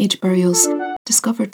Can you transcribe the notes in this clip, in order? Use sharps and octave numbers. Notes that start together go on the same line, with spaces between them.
F4
A4
D4
F#5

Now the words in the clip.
Age burials discovered